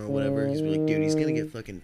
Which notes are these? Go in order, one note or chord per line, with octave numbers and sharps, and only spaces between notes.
C#3
D#3